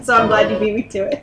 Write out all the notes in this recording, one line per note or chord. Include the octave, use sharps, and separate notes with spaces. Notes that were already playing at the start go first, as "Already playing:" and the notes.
C#3 E3 G#3 D#5
B4
C#5